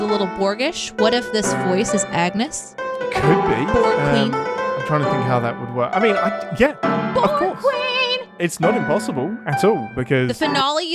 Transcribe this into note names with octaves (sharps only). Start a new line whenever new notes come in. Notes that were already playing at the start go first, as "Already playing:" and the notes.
Already playing: A2 E4 F#4
A4
B4
C2 C3 F#3 B3
D5
C5
B4
F#4
F#2 E3 G3 B3 G4
A4
C5
B4
A4
B4
A4
B4
C5
C5
G2 E3 G3 B3 D5
F#5
E5
D5
E5
F#2 D3 A3 E5
D5
A2 F#3 B3 F#5
G5
C3 E3 G3 A5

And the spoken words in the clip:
a little Borgish? What if this voice is Agnes? it could be. Borg Queen? Um, I'm trying to think how that would work. I mean, I yeah, Borg Of course. Queen. it's not impossible at all because The finale